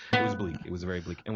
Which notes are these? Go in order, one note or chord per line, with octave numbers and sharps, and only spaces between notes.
B3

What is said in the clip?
it was bleak. It was very bleak. And